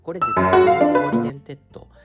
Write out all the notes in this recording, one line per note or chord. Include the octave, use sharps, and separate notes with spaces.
E6
F#2
F#4
F5
D4
B4
A#2